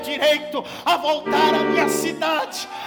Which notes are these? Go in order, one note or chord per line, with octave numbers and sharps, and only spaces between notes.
D2 A#3 F#4 G4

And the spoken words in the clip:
direito a voltar à minha cidade,